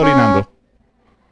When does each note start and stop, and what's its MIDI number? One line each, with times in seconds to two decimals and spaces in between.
0.02 0.38 61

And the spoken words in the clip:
orinando.